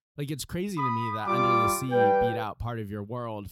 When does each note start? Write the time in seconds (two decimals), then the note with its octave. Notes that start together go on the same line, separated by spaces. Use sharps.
0.78 B5 D#6
1.27 G3 F4 D6
1.92 G3 B4 G5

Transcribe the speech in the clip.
Like, it's crazy to me that Under the Sea beat out part of your world